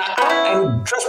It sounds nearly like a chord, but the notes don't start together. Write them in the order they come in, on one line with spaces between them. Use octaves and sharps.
B3 C#4 D#4 E4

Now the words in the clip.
I, and trust